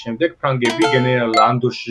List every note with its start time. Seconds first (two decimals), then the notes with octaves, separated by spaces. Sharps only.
0.65 D#4 E4
0.82 A4 F5
1.34 F5 E6